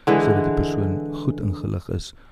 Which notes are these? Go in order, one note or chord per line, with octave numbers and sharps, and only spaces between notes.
D3 E3 G#3